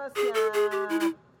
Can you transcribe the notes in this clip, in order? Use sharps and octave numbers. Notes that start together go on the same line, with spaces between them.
G#4
A4
G#4
G4
E4
E4